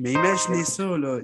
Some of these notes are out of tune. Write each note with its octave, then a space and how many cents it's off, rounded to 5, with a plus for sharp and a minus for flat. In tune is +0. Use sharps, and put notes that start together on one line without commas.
D#4 +0 C5 +0